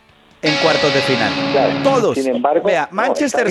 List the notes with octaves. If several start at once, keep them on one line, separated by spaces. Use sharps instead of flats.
D2 C#4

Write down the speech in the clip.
en cuartos de final. Claro. Todos. Sin embargo, Vea, Manchester.